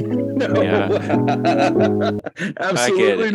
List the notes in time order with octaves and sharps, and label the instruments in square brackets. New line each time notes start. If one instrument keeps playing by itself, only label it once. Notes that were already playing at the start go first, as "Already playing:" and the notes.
Already playing: [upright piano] A2 G#3
B3
C#4
G#2 G#3 C#4
B2 G#3 D4
E4
C#4
D4
E4
G#2 G#3 F#4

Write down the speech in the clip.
no, Yeah. I get absolutely it.